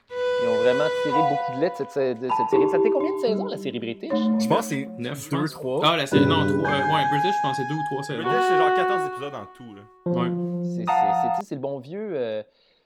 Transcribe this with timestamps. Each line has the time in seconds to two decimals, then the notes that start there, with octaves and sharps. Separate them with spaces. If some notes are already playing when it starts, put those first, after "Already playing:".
0.14 B4
1.10 F5 F#5 B5
2.29 A5 B5
2.53 D#4 E4 G4
3.00 D#4
3.27 G3
4.10 A3 D#4 C#5
6.12 G2 C#3 B4
6.65 G#5 G6 C7
8.24 F#4
10.06 F3
10.87 F5 F#5 A5 A#5 D#6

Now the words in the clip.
Ils ont vraiment tiré beaucoup de lait de cette, cette série. Ça fait combien de saisons, la série British? Je pense que c'est Neuf, je deux, pense. trois. Ah, la série. Non, trois. euh, ouais, British, je pense que c'est deux ou trois saisons. British, c'est genre 14 épisodes en tout, là. Ouais. C'est c'est- c'est- tu sais, c'est le bon vieux euh,